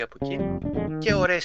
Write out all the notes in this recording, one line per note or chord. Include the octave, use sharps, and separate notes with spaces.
C#3
F#1 F2 G3
E1 D4
E1 F2 D3 G#3
D#3
D1 G1 D2 G2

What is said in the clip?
από εκεί και ωραίες